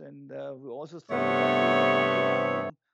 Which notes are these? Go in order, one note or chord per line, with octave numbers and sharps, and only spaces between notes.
G2 C3 A3 B3 C5 C#5